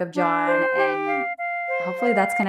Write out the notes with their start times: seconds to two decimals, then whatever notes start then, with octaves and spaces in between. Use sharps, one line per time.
0.16 D4
0.46 C5
0.76 G4
1.07 F5
1.37 F5
1.68 C5
1.99 F5